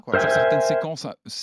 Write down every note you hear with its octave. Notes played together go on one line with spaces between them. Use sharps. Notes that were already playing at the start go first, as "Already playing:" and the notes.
A#4 C5 E5 G5 G#5